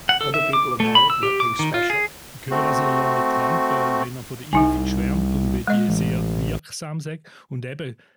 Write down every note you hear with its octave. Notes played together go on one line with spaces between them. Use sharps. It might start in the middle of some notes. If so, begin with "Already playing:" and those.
F#5
A4
E5
D6
A3
B5
E6
G4
D6
D#3
F4
G#4
A3 C4 F#4
C2 G3 D#4 G#5
G#3 D#5
A1